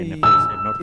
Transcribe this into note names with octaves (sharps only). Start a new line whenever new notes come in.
E6